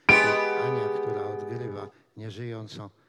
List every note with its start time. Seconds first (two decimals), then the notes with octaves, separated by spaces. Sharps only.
0.09 G#3 B3 G4 D7